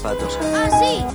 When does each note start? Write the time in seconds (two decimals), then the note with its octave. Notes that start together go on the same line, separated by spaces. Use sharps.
0.10 B4
0.41 D#4
0.72 D#4 G#5
0.95 B3